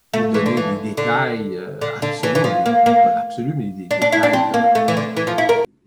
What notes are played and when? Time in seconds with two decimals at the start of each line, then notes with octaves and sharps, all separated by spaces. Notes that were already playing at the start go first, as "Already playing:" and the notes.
0.14 A3
0.34 E3
0.46 D3
0.57 E3
0.97 D3
1.81 D3
2.02 D3
2.23 E3
2.35 E3
2.44 F3
2.66 A#3
2.86 A#3
3.91 D4
4.02 D4
4.12 E4
4.23 D4
4.33 C4
4.54 A#3
4.75 A3
4.88 E3
4.97 D3
5.17 E3
5.27 F3
5.38 E4
5.49 A#4